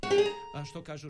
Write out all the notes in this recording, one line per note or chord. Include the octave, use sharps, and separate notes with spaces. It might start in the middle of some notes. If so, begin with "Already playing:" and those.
F#4
G4
G#4
A#5